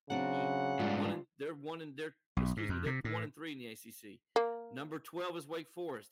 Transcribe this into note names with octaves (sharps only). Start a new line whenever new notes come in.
C#3 F#3 C4 D4 F#5
G#2 G3 F4
B1
G#2
F2
C3
A2
A#3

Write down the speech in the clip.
Mm. One and they're one and they're excuse me, they're one and three in the ACC. Number twelve is Wake Forest.